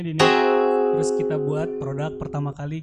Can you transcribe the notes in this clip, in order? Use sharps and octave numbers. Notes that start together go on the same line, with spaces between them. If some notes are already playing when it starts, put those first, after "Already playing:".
C4 F#4 G#4 E5 A#5